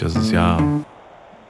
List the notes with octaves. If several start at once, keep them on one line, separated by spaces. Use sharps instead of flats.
A2
D3